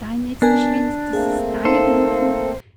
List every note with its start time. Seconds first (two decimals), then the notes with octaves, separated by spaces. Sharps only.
0.42 B3 D4 A#4 G#5
1.13 A3 A#3 C4 G#4
1.65 D#4 A4 C5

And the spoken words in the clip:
dein nächster Schritt, das ist deine Berufung.